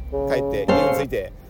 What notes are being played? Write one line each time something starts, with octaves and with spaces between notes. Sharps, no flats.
C#3
C#4 A4 C5 F5